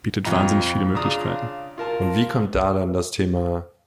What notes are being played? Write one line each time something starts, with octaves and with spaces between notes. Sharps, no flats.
F2 F4 D#5 G5 A#5 B5
C#3 D4 F4 A#5 D#6
F4 A#4 A5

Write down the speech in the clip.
bietet wahnsinnig viele Möglichkeiten. Und wie kommt da dann das Thema